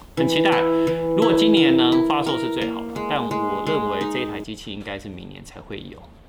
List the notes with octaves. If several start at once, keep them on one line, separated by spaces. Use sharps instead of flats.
E3
E4
E3
E4
A#4
E4
A#4
A#3
G#3
G#3
G#3
D#4